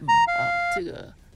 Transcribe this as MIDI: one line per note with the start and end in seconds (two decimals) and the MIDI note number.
0.09 0.24 82
0.28 0.77 77